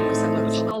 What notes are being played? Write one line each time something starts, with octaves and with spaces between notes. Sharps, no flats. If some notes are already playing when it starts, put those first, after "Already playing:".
Already playing: A2 A3 C4 D#4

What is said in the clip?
Только кто почитал